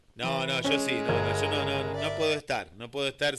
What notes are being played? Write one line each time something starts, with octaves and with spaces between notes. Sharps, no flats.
E3
G#3 C#4
G1 A#4 G#6
D5 E5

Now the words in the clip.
No, no, yo sí, no, no, yo no, no, no puedo estar, no puedo estar